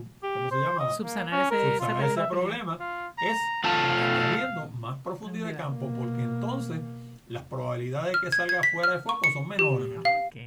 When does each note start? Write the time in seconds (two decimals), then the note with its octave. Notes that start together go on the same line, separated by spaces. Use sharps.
0.23 G4
0.51 C5
0.80 D#5
1.03 A#3
1.32 C#4
1.51 A#4
1.80 F4
2.02 A#4
2.17 E5
2.80 F4
3.18 A#5
3.64 A3 F4 F5 A5
5.68 B2 A#3
8.14 F6
8.32 G#6
8.49 G#6
8.63 B6
8.83 F6
9.09 C#6
9.24 C#7
9.59 G4
10.05 F5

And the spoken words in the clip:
¿cómo se llama? Subsanar ese, ese problema es añadiendo más profundidad de campo, porque entonces las probabilidades de que salga fuera de foco son menores.